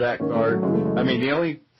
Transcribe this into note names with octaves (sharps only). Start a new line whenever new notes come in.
G#2 D#3 C#4
A3
F#3
F#2 C#3 E3 G#3
A3
G#3
A3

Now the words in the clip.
that card, I mean, the only